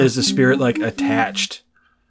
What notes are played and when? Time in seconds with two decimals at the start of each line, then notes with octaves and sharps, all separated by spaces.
0.19 C#4
0.27 G3 C4
0.50 C#4
0.75 D#4
0.98 C#4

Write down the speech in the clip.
is the spirit like attached?